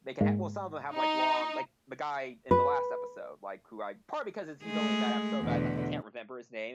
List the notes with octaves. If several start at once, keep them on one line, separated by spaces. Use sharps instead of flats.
G#2 G#3 A#3
D#4
B4
G#3 A3 G#4
E2 B2 D3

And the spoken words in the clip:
They can have well, some of them have like long, like the guy in the last episode, like who I part because it's, he's only in that episode, but I, like I can't remember his name.